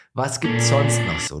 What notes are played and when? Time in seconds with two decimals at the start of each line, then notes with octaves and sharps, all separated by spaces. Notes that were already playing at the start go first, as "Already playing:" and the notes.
0.45 A#2 A#3 C#4 D4 A4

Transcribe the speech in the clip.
was gibt's sonst noch so?